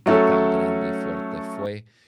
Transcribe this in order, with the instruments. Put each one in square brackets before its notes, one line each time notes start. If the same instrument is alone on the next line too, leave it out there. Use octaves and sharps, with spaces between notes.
[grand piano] F#3 A3 C#4 A4